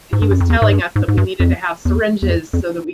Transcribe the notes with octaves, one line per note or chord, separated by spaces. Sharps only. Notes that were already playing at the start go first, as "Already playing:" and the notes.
G#2
G2
F#2
F2
E2
G#2
G2
G#2
G#2
G2
F2
E2
E2
F2
F2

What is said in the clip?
he was telling us that we needed to have syringes so that we